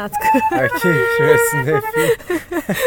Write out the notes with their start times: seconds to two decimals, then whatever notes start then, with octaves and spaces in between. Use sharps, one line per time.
0.13 G#5
0.20 A5
0.49 G5
0.60 C#5
0.70 B4
0.80 A#4
1.70 G#4
1.81 A4
1.91 A#4